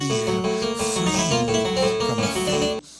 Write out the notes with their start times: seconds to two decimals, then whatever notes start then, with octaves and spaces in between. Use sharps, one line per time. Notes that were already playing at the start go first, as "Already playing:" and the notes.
Already playing: F#4
0.10 A2
0.27 F#3
0.44 A2
0.62 A#3
0.79 A2
0.96 F#3
1.06 D#4
1.14 A2 E4
1.31 A#3 F4
1.48 A2
1.54 E4
1.65 F#3
1.77 C4
1.83 A2
2.00 A#3
2.18 A2 C#4
2.35 F#3
2.47 D4
2.52 A2
2.62 D4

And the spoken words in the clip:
the air, freeing you from a fate,